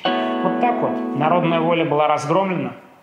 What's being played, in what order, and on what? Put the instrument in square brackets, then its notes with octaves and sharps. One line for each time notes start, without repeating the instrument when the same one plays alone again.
[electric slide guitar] A3 B3 E4 F#4 C#5 F#5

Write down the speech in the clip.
Вот так вот народная воля была разгромлена.